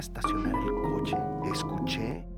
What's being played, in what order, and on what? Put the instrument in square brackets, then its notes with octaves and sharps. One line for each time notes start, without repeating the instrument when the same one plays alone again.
[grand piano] D#4 D6
F2
B5
G#3
B5
D#3 A#5
G#3
F#5
D#3
D#3 B5
D6
D#3 B5
G#5
F2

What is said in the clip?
estacionar el coche, escuché